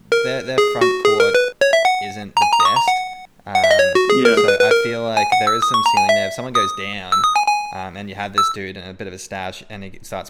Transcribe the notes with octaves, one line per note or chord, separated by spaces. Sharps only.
A#4
G#4
F#4
G#4
A#4
B4
C#5
E5
F#5
A#5
G#5
A#5
D#6
C#6
A#5
F#5
F#5
E5
D#5
C#5
F#4
G#4
A#4
G#4
B4
B4
A#4
G#5
F#5
E6
D#6
C#6
A#5
G#5
E5
D#6
E6
D#6
G#5
G#5
E6